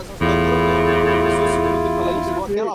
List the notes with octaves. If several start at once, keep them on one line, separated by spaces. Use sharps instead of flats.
E2 A2 E4 F4 G#4